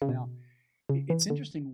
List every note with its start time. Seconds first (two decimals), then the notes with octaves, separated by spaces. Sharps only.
0.02 C#3
0.09 B2
0.89 C#3
1.10 E3
1.30 D3